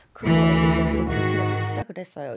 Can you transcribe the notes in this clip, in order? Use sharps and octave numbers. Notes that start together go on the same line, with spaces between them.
D2 E3
G#2 D#3 F#4